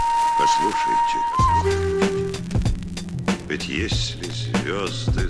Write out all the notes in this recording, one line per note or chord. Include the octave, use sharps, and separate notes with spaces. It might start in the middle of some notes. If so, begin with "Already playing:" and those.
Already playing: A#5
A#5
C6
A#5
G4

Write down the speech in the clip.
Послушайте, ведь если звезды